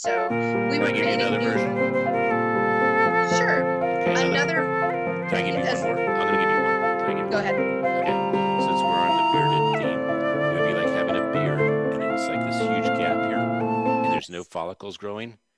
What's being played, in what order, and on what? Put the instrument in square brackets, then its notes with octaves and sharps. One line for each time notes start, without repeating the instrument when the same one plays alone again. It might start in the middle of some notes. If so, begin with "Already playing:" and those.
[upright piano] F4 [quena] A#4
[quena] A4
[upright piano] A#2 [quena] A#4
[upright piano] G3
C4
F4
A#2
[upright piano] G3 [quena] C5
[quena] D5
C5
[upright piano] C4
[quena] C5
[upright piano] F4
[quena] A#4
[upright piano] A#2 [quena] A4
[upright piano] G3
C4
F3
F3
C4
[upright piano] F4 [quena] A#4
[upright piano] F3
F3
[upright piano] C4 [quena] A4
[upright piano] F4
[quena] C5
A#4
[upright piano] F3
[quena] C5
[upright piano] F3 [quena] A#4
[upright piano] C4 [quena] D5
[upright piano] F4 [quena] A#4
[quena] A#4
[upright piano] G3 [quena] A4
[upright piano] G3
C4
F4
G3
G3
[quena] C5
[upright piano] C4 [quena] A#4
[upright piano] F4 [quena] C5
[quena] A5
[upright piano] G3 [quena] A#5
[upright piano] G3 [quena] A#5
[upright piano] C4
F4
E4
D3
A3
[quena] E5
[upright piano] C4 [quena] D5
[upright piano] E4
D3
A3
C4
E4
[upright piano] D3 [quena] E5
[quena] D5
[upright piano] A3 [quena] C5
[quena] D5
[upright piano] C4
[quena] E5
[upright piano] E4 [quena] F5
[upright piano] A#2
A3
C4
E4
A#2
[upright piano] A3 [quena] A5
[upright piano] C4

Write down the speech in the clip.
So we can were I give you another new... version? Sure. Okay. Another. another... Can I give you as... one more? I'm going to give you one. Can I give you Go one? Go ahead. Okay. Since we're on the bearded theme, it would be like having a beard and it's like this huge gap here and there's no follicles growing